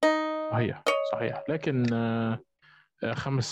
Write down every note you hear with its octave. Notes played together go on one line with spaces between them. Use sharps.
D#4
C#5 D#5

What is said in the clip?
صحيح صحيح. لكن آه، خمس